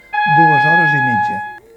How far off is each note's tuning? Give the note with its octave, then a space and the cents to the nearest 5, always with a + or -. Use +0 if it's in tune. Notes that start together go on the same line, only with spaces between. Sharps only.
G#5 +20